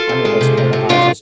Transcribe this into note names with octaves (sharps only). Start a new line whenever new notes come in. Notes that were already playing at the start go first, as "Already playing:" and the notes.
Already playing: F4 A4
C3
G#3
C3
C3
C3
A3 D4 F4